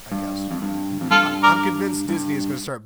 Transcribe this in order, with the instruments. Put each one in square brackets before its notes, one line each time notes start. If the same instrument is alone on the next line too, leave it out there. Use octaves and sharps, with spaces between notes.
[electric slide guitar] G2
F2
G2
F2
[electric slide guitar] G2 [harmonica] F4 A4
[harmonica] A#4 D5
[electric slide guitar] G2